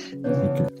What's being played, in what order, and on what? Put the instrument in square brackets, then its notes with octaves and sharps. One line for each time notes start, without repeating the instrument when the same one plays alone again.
[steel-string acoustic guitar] C#3 E3 B3 D4 [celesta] C#5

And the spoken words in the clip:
Ok.